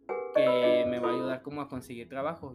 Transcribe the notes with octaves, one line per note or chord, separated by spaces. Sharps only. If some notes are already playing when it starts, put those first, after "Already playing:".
G4 G#4 A#4 B4 F#5 G#5
D#4 D5 D#5 C#6
B4 B5 E6
D4 F4 G#4 D#5 F5
E4 F4 A4 B5 D#6